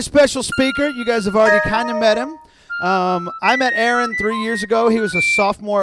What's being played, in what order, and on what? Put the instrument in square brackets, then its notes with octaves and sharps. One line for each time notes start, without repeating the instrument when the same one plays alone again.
[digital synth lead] F6
[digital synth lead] D#5 [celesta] A#5 G#6 A#6
[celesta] A#5 A6
[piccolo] F6
E6
B6
A#6
E6
B6
C6
A#6
C6
F#6
D7